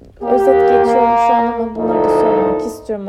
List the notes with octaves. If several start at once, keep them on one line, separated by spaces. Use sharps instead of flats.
A#3 G4
A#3
D2 A#2 F3 D#4 E4 A4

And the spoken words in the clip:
özet geçiyorum şu an ama bunları da söylemek istiyorum